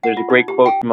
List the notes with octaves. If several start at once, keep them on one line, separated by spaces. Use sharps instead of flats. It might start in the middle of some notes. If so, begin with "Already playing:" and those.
F#5
F4
D#4
G4
G5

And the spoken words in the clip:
there's a great quote from